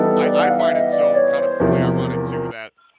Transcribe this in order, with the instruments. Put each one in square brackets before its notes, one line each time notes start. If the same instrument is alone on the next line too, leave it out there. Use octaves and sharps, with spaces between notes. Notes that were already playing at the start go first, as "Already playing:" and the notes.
Already playing: [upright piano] E3 G3 B3 D#4 [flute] A4
[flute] D5
F#5
F5
E5
F5
D#5
D5
C#5
C5
[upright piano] E2 C3 F3 [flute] A#4